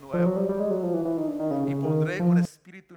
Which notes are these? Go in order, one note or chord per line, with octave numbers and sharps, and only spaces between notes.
F3
F#3
G3
G3
G#3
F#3
F3
E3
E3
D#3
D3
D#3
C#3
C#3
D#3
F3